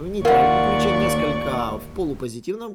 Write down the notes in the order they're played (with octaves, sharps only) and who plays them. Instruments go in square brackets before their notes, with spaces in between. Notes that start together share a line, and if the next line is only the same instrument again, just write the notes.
[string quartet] D#2 D5 C#6 [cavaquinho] F4 F#5 [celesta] A#4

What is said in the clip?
в нейтральном ключе, несколько в полупозитивном